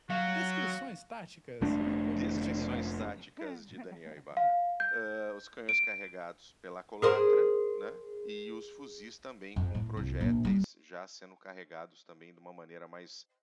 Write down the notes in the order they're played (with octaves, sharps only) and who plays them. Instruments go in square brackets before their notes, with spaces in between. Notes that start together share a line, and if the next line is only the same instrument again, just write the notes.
[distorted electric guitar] F#3 [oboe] F#4 [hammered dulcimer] F5
[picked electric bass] F1 A3 D4
[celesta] F5
G6
D7
[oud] G#4 A#4 C5
[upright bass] F2
A2
C2
A#1
G3